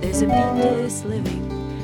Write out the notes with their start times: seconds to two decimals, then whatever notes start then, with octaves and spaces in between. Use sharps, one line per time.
0.13 G3 C#4
0.29 B3 D#5 F#5
0.42 C3
0.56 D#2 B3 B4 E5
0.70 D3 A#4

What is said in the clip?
There's a beat to this living.